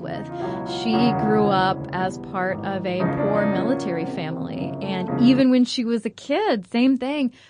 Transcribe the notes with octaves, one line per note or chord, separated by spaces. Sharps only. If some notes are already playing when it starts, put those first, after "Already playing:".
Already playing: E2 C#3 E3
D#4
F4
C#2 B2 F#3 E4
F4
E1 D#2 C#3 F#3 F#4
E4
E1 D2 C#3 E4
E2 B2 G3
A1 G#2 D#3
F#1 E2 C#3 F3 D#4
D4
D#4
A#1 A#2 F#3 C#4
C#4
C2 C3 D#3 C4
C4
G1 F#2 C#3 A#3
A3
E2 C#3 F3 G#3 A#3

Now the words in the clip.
with. She grew up as part of a poor military family. And even when she was a kid, same thing.